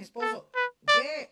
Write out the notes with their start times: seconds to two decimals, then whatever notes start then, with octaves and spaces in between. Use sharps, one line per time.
0.21 A4
0.55 B4
0.88 D5